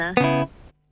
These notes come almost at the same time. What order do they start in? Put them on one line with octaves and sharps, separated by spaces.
B3 C#3 E4